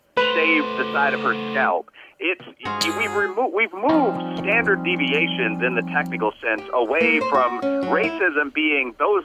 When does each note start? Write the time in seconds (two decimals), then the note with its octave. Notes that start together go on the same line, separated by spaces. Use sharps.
0.17 A3 B4 C5
2.65 G2 G#3 F#4 G#4 C5 F5
3.89 F3 G3 C4 C#4 D#4 F4
6.58 G4
7.00 A#3
7.21 C5
7.34 F#4
7.62 C#4
7.83 F#3
8.03 E4